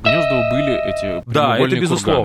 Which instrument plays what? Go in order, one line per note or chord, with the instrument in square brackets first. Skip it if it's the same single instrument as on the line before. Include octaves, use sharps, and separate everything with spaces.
[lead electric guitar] D#5 E5